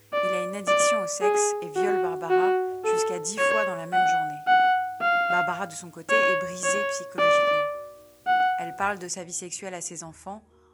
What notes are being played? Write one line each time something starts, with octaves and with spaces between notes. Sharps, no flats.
D5
D5
G#4
F#4
F#4
A4
C#5
F#5
F#5
F5
C#5
C#5
D5
F#5